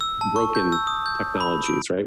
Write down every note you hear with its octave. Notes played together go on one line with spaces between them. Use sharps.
E6
A5
C#6
G6
E6
D#6
G6
B5
D7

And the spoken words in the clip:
broken technologies, right?